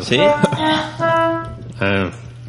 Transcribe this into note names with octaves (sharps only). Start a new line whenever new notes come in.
D4
D#4
E4